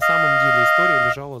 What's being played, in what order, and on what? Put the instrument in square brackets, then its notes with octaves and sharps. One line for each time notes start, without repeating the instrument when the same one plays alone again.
[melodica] D#5 F5